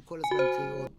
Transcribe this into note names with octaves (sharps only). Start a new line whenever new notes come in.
G#5
F#4
C5